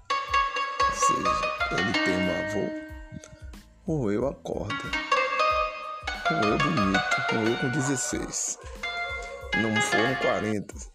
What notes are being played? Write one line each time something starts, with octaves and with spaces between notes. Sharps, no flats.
C#5
C#5
C#5
C#5
C#5
D#5
D#5
F5
F#4
D#4
C#4
D#4
C#5
C5
D#5
F#5
F5
D#5
C#5
D#5
F#5
F5
A#4
F#5
F5
G#4
G#4
F4
F#4
F4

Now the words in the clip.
ou seja, ele tem um avô, roeu a corda. Roeu bonito, roeu com 16. Não foram 40,